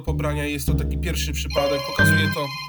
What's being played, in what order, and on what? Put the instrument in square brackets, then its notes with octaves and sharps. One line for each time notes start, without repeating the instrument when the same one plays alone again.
[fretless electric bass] D2
C#2 D#3
[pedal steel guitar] C#5
[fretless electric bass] G2 D#3 [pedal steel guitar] G6